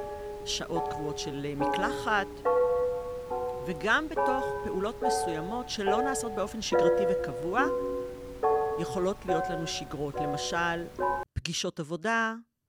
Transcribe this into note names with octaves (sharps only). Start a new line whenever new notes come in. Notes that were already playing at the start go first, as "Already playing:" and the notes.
Already playing: G#4 D5 G#5
G#4 D5 F#5 A5
D4 G#4 C#5 G#5 B5
B4 F5 A5 C#6
F#4 B4 F#5 A5
G#4 C#5 G#5 B5
A4 C#5 F#5 A5
A4 D5 F#5 A5
F4 B4 D5 F5
C#4 F#4 B4
A4 D5 F#5 A5 C#6
F#4 C#5 F#5
F#4 B4 D5 F#5
F#4 C#5 G#5 B5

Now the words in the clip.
שעות קבועות של אה, מקלחת, וגם בתוך פעולות מסוימות שלא נעשות באופן שגרתי וקבוע, יכולות להיות לנו שגרות, למשל פגישות עבודה,